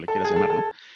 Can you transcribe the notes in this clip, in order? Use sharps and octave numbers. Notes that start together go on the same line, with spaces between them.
A4
G#4
A4
A4